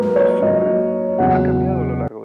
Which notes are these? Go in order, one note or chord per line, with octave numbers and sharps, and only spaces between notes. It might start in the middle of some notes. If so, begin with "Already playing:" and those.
Already playing: G#2 F#3 A#3 A#4 B4
C#5
G#2 F#3 A#3 D#5
E2 C#3 F#3 C#4 F#5